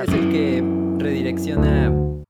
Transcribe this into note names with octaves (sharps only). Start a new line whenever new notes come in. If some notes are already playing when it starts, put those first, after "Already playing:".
F#2 E3
D2